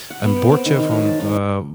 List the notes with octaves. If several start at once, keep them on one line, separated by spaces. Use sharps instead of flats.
F#5
B3
G5
C4
D#3
D#4
F#3
A5
D#4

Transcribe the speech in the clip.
een bordje van eh,